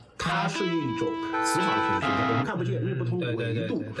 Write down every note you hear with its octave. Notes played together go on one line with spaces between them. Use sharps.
E3 F3 F5
E4
A4 B4 G5
E4
D3 C4 G#4 E5 F5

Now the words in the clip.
它是一种磁场的形式存在，我们看不见，因为不同对对对维度。